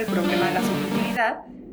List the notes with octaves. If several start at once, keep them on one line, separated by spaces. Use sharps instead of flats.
G3
D4
F4
D3
G3 A#3
D3
G3 A#3